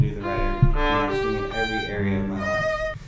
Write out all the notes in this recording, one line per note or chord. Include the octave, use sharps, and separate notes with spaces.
F4
D3
G4
G5
G2
D#5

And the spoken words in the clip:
do the right you know thing in every area of my life.